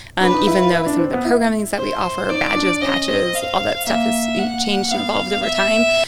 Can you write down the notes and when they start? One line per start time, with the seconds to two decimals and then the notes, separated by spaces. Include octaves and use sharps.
0.20 D4 B4
0.34 D#4
0.47 E4
0.61 F4
0.73 E4
0.86 D4
0.99 C4
1.13 B3
1.25 E4
1.77 C5
2.30 D#4 D5
2.56 D4
2.82 C#4 D#5
3.08 C4
3.35 F5
3.86 A#3 E5
4.39 F#5
4.91 B3 F5
5.44 E5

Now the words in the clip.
Um, even though some of the programmings that we offer, badges, patches, all that stuff has changed and evolved over time.